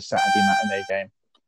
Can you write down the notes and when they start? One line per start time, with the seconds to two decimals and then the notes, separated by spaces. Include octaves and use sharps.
0.18 G5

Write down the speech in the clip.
Saturday matinee game